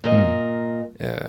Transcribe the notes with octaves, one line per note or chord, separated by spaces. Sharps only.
A#2 A#4 D#5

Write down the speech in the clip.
Mm. Øh,